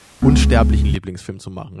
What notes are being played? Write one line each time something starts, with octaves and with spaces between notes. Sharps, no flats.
C#2 B3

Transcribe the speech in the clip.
unsterblichen Lieblingsfilm zu machen.